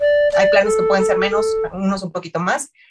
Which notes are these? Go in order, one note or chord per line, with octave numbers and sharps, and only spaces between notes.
D5
D5
A4
A4
A4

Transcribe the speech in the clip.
hay planes que pueden ser menos, unos un poquito más,